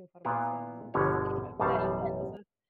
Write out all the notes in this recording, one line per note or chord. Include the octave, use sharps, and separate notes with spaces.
A#2 B3 E4 F4
G1 B2 D3 F3 B4 C#5
A1 F#2 B2 G3 F5 A5